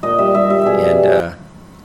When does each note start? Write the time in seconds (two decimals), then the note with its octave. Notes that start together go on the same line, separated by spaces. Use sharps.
0.03 A#2 D#5
0.18 G3 E5
0.34 G3 E5
0.50 G3 E5
0.65 B2 G#4
0.81 G3
0.97 G3